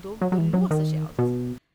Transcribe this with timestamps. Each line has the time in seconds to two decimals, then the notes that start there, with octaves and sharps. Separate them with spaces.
0.21 F#3
0.32 F#3
0.38 E3
0.53 F#3
0.71 D#3
1.19 B2